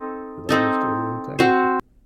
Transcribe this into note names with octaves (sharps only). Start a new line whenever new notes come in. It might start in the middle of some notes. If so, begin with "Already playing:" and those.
Already playing: C4 D#4 A4
C4 D#4 A4
C4 F#4 C5